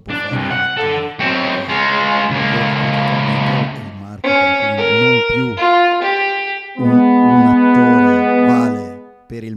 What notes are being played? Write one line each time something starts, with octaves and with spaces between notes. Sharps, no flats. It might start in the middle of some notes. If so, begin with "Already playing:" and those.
D4
C2
F#5
D3 A4
F#3 C4
G#3 F4
C#2 A#3
C#4
A#4
F4
G4
G#3 B3